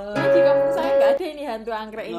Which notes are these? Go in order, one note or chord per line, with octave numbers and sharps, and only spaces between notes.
C#3 F#3 A3 C#4 E4
B3
C#4